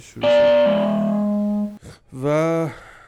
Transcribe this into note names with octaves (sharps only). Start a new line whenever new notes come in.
B3 D5
G#3